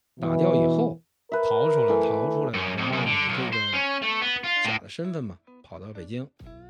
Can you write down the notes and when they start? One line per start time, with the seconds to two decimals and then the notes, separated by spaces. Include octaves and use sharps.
0.19 B2 E3
1.32 A#4 B4 E5
1.88 E3 A3
2.53 F#2
2.78 F2
2.93 F#2
3.07 D3
3.29 B1
3.53 C5
3.74 C#4
4.02 A3
4.21 B3
4.44 F4
4.65 A2